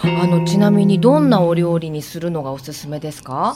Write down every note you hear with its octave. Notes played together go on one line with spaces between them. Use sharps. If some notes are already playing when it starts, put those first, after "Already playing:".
E3 F4 F#4 C5 A#5